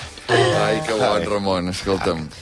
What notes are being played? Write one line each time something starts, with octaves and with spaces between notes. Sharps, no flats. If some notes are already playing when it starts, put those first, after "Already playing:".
A#2
G#2
D#3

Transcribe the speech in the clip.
Ai, que bon, Ramon, escolta'm.